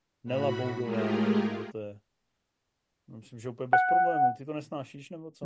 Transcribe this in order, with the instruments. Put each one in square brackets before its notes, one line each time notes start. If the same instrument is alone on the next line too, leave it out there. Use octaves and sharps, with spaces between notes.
[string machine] A2 F#4 B5
G#3 A3 F4 G4 G#4 A#4
[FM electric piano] F#5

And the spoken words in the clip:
Nela Boudová, nebo kdo to je. Myslím, že úplně bez problémů. Ty to nesnášíš, nebo co?